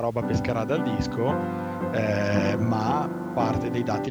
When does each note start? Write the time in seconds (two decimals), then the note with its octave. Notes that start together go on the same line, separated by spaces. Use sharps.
0.22 C3 G3 B3 D4
0.74 C3 G3 B3 D4
1.28 G2 F3 B3 F4 C5
1.80 G2 F3 B3 F4 C5
2.34 G1 G2 F3 B3 E4
2.86 G1 G2 F3 B3 E4
3.39 C3 F3 B3 D4 G4
3.92 D4 G4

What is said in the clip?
roba pescherà dal disco, eh, ma parte dei dati